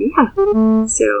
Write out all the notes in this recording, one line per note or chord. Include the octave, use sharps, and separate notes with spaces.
G4
G#4
A3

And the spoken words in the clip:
So